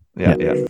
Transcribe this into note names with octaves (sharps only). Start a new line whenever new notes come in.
F#3 B3 D#4 F#4 A#4
B4